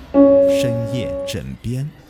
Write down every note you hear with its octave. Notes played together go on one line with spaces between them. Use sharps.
C#4